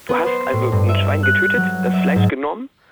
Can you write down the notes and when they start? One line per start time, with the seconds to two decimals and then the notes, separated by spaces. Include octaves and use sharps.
0.09 B3
0.26 C5
0.53 A2
0.72 G2
0.89 E5
1.23 F#6
1.57 F#3
1.93 E5
2.16 G#2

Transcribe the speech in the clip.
Du hast also ein Schwein getötet, das Fleisch genommen,